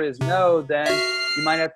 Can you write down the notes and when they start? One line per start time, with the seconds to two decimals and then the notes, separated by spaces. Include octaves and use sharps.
0.21 C3
0.86 F#4 E5 F6 C7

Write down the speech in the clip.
is no then you might have